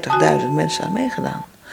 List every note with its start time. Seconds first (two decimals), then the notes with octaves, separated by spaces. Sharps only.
0.10 F#4 G#5 A5 D#6